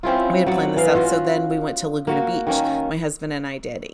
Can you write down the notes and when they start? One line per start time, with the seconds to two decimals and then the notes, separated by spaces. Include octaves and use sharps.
0.03 C4 C#4 E4 F4
0.46 F#3 D5 F#5
0.76 E3 F5
0.94 C#4 F4 F#4
2.07 A#3 F#4
2.47 D#3 A#3 C#4